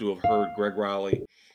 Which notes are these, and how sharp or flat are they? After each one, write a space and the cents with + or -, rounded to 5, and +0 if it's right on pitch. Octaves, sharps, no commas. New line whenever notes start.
F5 +5